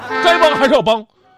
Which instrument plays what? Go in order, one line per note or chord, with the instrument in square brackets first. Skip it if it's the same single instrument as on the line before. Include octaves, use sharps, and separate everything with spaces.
[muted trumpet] C4 [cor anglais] A4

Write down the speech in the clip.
该帮还是要帮。